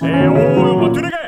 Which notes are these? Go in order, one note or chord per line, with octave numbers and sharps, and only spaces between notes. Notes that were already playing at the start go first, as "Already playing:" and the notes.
Already playing: A#2 C#3 E3
C#4
B2 D#3
C#3
F#3
A#2